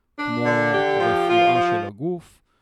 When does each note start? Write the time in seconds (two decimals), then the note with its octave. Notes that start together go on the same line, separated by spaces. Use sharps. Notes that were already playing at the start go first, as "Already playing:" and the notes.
0.17 D4
0.45 D3
0.72 G4
0.99 F3
1.27 F4
1.55 F3